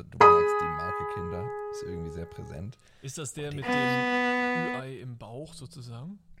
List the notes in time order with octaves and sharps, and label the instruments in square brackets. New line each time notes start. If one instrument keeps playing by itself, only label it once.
[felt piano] G#4 B5 D#6
[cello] B3